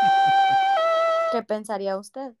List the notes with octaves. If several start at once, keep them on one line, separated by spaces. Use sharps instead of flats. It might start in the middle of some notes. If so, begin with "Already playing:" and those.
Already playing: G5
E5